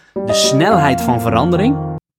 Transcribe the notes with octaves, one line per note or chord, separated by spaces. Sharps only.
G3
D#5
G3
F2 F5
A#3
F2
D#3